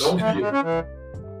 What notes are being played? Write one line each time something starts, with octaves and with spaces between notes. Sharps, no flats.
A3
G2
G#3
C#4
E3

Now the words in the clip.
Não vi.